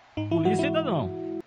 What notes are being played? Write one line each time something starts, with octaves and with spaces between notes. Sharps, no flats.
G#2 D#4
E4
E3 G#3 F#4
E4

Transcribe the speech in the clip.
Polícia ainda não.